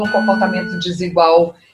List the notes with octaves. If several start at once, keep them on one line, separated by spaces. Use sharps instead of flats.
A3 G#4 F#6